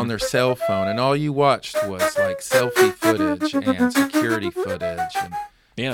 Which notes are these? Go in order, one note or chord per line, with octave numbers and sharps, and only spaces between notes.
C5
D5
D#5
E5
D#5
D#5
D5
C#5
C5
B4
F#4
E4
D#4
D4
D#4
C#4
C4
B3
C#4
D#4
E4
F4
F#4
B4
C5
E5
F#5
G5
G#5